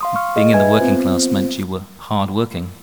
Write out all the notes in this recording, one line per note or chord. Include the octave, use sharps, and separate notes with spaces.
F5 C6 D#6
C#6 F6
G#4 D#5
B4 E5 G#5 G#6
B3 C4 F4 C5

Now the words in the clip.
being in the working class meant you were hard working